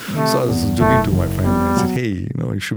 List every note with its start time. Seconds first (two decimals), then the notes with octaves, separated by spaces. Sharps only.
0.17 C3 A3
0.49 E2
0.81 F#1 A3
1.12 F#1
1.44 G3 B3
1.77 F#3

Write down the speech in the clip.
Yeah. So I was joking to my friend and I said, "Hey, you know, it should